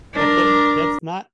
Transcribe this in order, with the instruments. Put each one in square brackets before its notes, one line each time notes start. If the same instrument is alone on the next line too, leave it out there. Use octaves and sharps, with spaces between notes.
[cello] D4 A#4